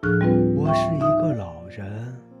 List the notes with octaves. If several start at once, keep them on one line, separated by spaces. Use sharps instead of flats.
D2 A2 F3 G#4 F6 F#6
G3 C4 F4 B4
E5 G5 C#6
D#4 E5 D#6